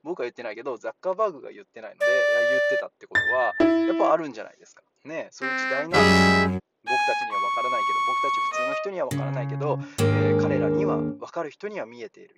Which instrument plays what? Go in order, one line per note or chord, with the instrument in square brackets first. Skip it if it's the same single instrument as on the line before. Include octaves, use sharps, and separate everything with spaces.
[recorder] D5
[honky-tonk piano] A6
E4
[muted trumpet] C4
[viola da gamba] F#2 [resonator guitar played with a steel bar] G3 G#3 G#4 [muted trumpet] E5
[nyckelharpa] G#5
C#6
D#5
[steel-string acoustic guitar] C#3
D#2 G#2 G#3 A#3 D4